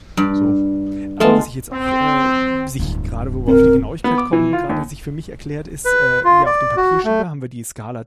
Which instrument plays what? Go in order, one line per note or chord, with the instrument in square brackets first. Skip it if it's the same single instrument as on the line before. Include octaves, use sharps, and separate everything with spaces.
[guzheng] G2 D5
[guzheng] G#3 F4 A5 [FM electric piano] A3 B3
[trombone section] C4
[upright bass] D1 G2
[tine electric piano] C4 [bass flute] A#4
[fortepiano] B3
D6
E3
F4
D#2
[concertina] B4
F4
D5
F#4
A3